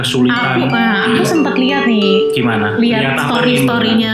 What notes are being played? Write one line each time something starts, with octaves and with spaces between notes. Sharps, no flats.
E2
C3
F#3 F#5
E2
F#3 G5
A3
E2 A4
F#3
F#3 G4
D4
A3 G4
A3
D3 A4
D3
A3
D3
G3
E2
E2
D3
E2 B4
G3
E2
D3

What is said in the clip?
kesulitan nah, aku sempat lihat nih, gimana? lihat apa story nih, storynya